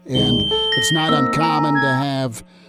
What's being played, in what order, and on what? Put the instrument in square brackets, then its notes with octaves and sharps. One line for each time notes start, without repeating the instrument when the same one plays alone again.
[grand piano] C2 D#3 G#3 [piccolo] G7
[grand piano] A4
[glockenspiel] A#6
[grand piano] A#3 C4 D#4 [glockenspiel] E6
[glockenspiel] G#5 A#5
[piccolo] G#6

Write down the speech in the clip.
And it's not uncommon to have